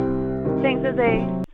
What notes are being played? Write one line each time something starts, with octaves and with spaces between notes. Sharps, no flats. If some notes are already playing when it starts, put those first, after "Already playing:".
Already playing: C2 C3 G3 C4
C3 D#3 G3
C3 F#3 C4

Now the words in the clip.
Thanks, Izzy.